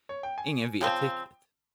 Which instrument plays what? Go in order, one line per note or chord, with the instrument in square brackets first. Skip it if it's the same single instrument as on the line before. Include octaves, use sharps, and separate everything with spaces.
[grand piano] C#5
G5
G#5
[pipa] C#3 F3 C4 [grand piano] G5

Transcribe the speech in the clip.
ingen vet riktigt.